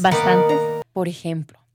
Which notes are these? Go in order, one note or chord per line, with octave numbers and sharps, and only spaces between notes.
D#3 A#3 B3 D#4 D5 F#5
A#5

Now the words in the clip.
Bastantes. Por ejemplo,